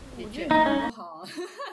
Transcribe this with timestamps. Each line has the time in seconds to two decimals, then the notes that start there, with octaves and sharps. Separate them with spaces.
0.51 D#4
0.66 C#4